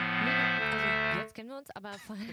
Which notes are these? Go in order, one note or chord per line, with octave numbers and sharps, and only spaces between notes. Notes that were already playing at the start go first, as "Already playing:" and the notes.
Already playing: A2 F3 B3
C5 E5
D2 D3 A3